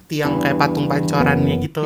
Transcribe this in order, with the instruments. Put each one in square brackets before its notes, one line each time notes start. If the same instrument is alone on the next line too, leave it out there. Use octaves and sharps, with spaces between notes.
[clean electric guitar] E2 E3 [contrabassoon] G2
[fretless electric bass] F#1 B3 [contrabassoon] F#2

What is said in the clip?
tiang kayak patung pancorannya gitu